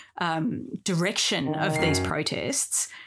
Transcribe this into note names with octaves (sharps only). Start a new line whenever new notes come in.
D#3
F#2 C7